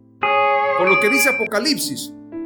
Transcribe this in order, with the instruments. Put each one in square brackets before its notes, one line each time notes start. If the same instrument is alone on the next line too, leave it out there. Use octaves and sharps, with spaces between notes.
[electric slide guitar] G#4 [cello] C#5
[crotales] D7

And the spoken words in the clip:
con lo que dice Apocalipsis